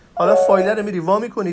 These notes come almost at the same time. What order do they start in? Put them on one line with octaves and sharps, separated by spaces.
F5 D#5 A4 C#5 F#5